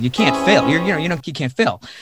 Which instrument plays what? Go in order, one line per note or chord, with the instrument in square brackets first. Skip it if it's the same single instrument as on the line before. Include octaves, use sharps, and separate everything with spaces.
[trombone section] A1 C4 B4 [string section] C#4 [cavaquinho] G#4 E5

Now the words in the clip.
You can't fail. You're you know you know you can't fail.